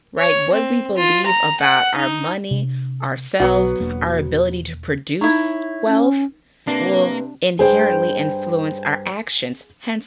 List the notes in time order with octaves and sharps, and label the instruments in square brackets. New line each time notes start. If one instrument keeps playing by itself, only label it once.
[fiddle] C#5
C4
F4
A#5
F#5
D#4
[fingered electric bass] C3 D4
[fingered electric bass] B1 [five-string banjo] F#3 B3 F#4
[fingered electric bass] E1 A#3 D4
[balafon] D#4 [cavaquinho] E4 C#5
[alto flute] C#4
[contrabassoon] C3 [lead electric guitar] A#3 [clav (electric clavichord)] D4 [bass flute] B4
[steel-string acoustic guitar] G2 C5 G5 [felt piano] G#4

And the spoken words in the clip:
right? What we believe about our money, ourselves, our ability to produce wealth will inherently influence our actions. Hence